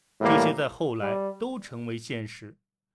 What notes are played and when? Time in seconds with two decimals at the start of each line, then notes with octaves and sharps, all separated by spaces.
0.19 A2 E3 G3 A#3
1.00 G3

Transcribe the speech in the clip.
这些在后来都成为现实。